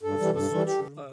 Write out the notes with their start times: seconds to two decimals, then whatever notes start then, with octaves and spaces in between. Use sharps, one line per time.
0.03 G2 A4
0.19 E3 G3
0.34 G2 A4
0.51 E3 G3
0.66 G4